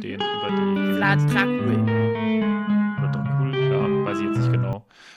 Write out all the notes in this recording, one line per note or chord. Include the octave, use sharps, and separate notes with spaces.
G#4
G3
D4
D3
B3
A2
A#4
A3
G#3
G#3
C#3
C#3
G4
G#3
E4
B2